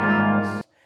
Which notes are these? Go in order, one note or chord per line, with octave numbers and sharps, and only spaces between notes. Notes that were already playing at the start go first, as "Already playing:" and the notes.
Already playing: G#2 D#3 G3 A#3 F4